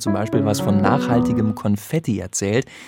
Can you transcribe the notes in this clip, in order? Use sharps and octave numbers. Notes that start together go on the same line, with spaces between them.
E4
C#3
F#3
B3
E2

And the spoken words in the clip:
zum Beispiel was von nachhaltigem Konfetti erzählt,